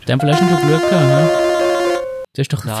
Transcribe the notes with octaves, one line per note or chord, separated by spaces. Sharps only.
F5
F4 F#5
F5
D#5
D#5
C#5
D#5
D#5
C#5
C5